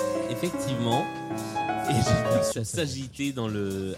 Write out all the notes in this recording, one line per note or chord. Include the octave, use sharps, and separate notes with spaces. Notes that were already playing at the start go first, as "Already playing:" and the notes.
Already playing: G#2 F#3 C5 C#5
E4
C#4
E3 G#5
A2
G#5
A2 F#5
F#5
A3 D#5
C#5